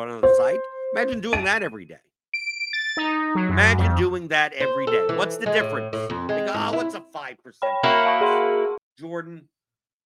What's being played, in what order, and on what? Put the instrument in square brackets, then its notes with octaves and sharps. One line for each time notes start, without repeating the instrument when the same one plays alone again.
[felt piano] C5
D#7
[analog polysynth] D7
A6
D#4
F#3
F#2
F2
[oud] C5
A4
E3
G#3
A2
A2
F2
G#3
G#2
E4
[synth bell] C#5 G5 B5
[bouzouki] A#3 E4 F#4 [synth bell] F6
[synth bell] F5 A5 C#6
G#4 F#5 C6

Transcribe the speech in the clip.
another site? Imagine doing that every day. Imagine doing that every day. What's the difference? They go, oh, what's a 5% difference? Jordan,